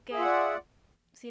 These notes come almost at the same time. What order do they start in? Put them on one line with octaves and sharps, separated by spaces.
G#4 E5 F4 F#5 D5